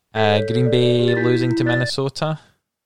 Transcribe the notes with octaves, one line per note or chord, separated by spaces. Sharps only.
A4 G6 B6
C#5
A4
D5
D5
G4
A6
E4 G6 B6
E4
E4
D5 F#6 A6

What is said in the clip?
Uh, Green Bay losing to Minnesota.